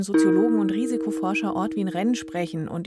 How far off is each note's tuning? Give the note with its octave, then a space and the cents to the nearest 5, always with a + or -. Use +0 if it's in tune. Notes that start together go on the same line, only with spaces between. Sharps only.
D#4 +40 A#4 +0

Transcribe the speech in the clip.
Soziologen und Risikoforscher Ortwin Renn sprechen und